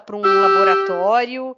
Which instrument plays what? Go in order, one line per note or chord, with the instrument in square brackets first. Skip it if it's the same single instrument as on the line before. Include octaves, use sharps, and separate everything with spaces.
[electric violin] G4 [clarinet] E6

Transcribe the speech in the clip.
para um laboratório.